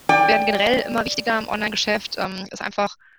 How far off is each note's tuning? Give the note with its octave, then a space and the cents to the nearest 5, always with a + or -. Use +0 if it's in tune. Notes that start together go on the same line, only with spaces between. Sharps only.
D5 +0 G5 +30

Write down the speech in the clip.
werden generell immer wichtiger im Online-Geschäft. Ähm, ist einfach